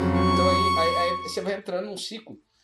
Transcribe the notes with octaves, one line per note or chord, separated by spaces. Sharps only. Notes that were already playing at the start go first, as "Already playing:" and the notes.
Already playing: F2 C#3 F#3
C#6